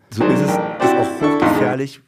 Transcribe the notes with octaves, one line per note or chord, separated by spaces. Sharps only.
D3 D#3 F#3 G#3 D4 C5
A1 A#4 G5
C4 E4 F#4 G4 C5 D5
D4 E4 A4 C#6
A1 E2 G#2 D#4 F4 C6
G#2 G#3